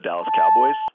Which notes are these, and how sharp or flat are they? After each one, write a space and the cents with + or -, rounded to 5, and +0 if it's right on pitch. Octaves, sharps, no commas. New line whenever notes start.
A5 -10